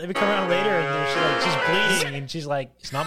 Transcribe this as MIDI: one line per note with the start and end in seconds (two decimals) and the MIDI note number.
0.15 0.43 42
0.15 0.43 45
0.15 0.43 52
0.15 0.43 54
0.15 0.43 61
0.15 0.43 68
0.48 1.13 49
1.15 1.37 46
1.15 1.37 49
1.15 1.37 52
1.15 1.37 58
1.15 1.37 60
1.15 1.37 65
1.42 1.58 54
1.42 1.58 57
1.42 1.58 58
1.42 1.58 60
1.62 1.97 55
1.62 1.97 57
1.62 1.97 61
1.62 1.97 71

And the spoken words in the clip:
Then we come around later, and she's like, she's bleeding, and she's like, "It's not